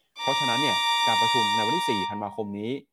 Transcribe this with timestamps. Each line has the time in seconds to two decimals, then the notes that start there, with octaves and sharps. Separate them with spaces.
0.19 A#5 D6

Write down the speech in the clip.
เพราะฉะนั้นเนี่ยการประชุมในวันที่4ธันวาคมนี้